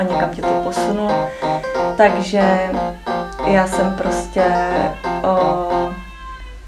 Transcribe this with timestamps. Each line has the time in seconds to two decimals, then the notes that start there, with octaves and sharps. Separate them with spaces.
0.10 C3 D#3
0.43 C3 F3 F4
0.76 A#2 F3
1.09 C3 D#3 C5
1.42 C3 D#3
1.64 C5
1.75 C3 F3 A#4
2.08 A#2 F3
2.41 A#2 F3 G#4
2.74 A#2 F3
3.07 A#2 F3 G4
3.39 C3 D#3
3.72 C3 F3 G4
4.05 A#2 F3
4.38 A#2 F3 G#4
4.55 A#4
4.71 C3 D#3
5.04 C3 F3 C5
5.37 C3 D#3
5.70 C3 F3